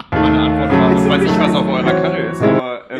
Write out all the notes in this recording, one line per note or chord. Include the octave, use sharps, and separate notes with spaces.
D#2 D#3 A3
C#3 F#3 A3
D#3 F#3 A3
E3 C4 F#4 C#5
C3 D#3 G#3 C4 E4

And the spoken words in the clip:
Meine Antwort war, was doch weiß nicht ich, was auf eurer Karre ist, aber ähm,